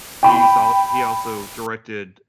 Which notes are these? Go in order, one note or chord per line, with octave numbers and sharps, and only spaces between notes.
G5 B5